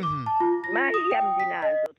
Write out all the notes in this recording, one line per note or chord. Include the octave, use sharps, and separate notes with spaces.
D6
A5
F4
A#6
D#6
G5
B6
D#5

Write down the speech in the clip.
Mm-hmm. מהי המדינה הזאת?